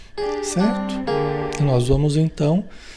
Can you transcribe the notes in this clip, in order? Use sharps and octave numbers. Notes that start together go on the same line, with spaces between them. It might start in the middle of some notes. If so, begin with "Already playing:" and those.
D4 G4 G#4
G3 C4 D4
D3 A#3 G4 G#4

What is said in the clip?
Certo? E nós vamos então,